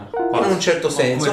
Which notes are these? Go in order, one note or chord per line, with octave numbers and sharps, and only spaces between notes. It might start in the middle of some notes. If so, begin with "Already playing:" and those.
E4 F4 A#4 F#5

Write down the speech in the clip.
In quasi. un certo senso,